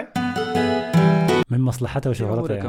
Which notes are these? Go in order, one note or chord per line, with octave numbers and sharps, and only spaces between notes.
B3
A4 F#5
B3 G#4 E5
E3 G3
B3 E4 F#4 A4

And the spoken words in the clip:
آه. من مصلحته وشهرته يعني.